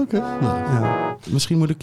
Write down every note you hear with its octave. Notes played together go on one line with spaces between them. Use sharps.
C#2 B3
A#2 E3 F#3 D#4 G#4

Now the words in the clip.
Oké. Nou, Ja. Misschien moet ik...